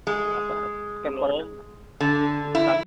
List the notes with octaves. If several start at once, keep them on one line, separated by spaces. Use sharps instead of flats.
G#3
D3
E4